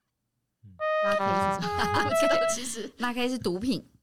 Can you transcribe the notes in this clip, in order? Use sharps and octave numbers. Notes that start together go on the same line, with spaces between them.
D#5
G3
G#4
E5